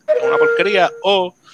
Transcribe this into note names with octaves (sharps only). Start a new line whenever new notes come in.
D#5
B4
A#4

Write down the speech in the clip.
una porquería, o